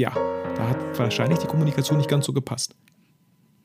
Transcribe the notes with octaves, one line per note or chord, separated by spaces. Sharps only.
F2 A#4 C#5
F2
D#3
G#3
C5
F2 A#4 C#5
F2
D#3 A#4 C#5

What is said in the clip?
Ja, da hat wahrscheinlich die Kommunikation nicht ganz so gepasst.